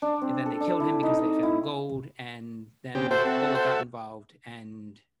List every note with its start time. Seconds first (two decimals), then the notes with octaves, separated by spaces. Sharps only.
0.02 D4
0.22 C4
0.46 A4
0.60 D4
0.80 E4
1.03 D#4
1.19 D#4
1.43 E4
2.95 C#3 C4 G4
3.11 F#4 A4 C5 E5
3.24 C4
3.55 C5